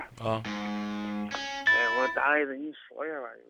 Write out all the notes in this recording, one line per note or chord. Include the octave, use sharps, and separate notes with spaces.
G#2
C#4
E4 A6